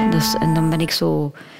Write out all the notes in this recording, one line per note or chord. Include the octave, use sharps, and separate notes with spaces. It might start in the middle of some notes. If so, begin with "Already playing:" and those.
Already playing: A3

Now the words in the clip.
Dus, en dan ben ik zo...